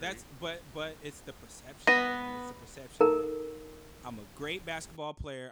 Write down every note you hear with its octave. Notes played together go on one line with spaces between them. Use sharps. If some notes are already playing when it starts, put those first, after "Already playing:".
B3 B4 A#6 D#7
D#4 A4 A#4 A#5